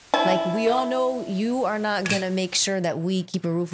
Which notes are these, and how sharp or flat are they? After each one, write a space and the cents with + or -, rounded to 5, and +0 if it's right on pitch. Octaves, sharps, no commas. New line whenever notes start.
E4 +0 A5 -45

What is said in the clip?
Like we all know you are not gonna make sure that we keep a roof